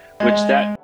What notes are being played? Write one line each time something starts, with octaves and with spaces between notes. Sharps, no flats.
G#3